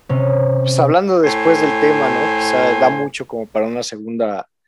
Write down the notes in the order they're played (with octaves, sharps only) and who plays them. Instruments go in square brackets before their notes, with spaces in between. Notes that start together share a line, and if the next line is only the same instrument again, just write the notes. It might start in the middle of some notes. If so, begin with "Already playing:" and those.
[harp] C3 C#4
[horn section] A2 C5 G#5